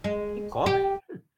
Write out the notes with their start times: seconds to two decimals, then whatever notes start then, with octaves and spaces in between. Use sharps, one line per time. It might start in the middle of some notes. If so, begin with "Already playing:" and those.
0.04 G#3
0.66 G4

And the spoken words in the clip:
Tem cobre.